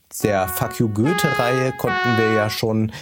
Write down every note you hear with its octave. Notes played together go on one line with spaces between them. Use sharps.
F#4
G#4
F#4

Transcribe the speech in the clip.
der Fuck You Goethe-Reihe konnten wir ja schon